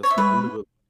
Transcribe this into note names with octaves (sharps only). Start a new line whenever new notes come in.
C#5
E5
B4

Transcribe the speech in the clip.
dass wir mhm. andere,